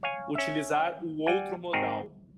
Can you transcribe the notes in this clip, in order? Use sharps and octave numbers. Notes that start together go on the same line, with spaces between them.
C#5 F5 G#5
C#4 E5
G3 F#5 G#5
G#1 D#3 C4 G#4 A#4